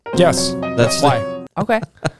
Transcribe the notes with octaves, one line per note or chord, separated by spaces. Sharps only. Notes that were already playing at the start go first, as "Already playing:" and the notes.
A#4
F2 C3 F#3 C4 C5
C#5
D#5
C#5
D#5
C#5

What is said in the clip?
Yes, That's that's, the- why. Okay.